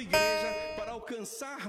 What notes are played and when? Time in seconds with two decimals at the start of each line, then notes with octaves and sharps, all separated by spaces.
0.14 D#4